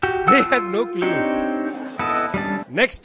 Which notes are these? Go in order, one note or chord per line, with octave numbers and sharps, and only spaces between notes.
F#4 G4
A4 F#5 E6
F4
C4 D4 D#4 G4 C#5
B3 E4 A4 D#5
G3 C#4 D4 A5